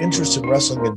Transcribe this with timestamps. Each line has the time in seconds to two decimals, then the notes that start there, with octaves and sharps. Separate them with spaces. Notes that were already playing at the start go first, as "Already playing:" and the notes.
Already playing: C#4
0.10 E2 C#3 F#3 A#3
0.44 D#4
0.76 A3 C4 F4 A#4